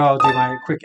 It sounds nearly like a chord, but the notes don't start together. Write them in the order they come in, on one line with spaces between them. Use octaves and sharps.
D#6 A5 A6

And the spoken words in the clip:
I'll do my quick